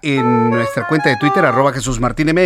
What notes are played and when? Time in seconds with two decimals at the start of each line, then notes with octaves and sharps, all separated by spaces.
0.17 A4
0.51 C#5
0.79 F4
0.99 G#5
1.21 G4
1.49 G4